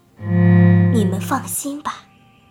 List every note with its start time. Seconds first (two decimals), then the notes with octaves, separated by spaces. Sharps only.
0.21 G#2 F3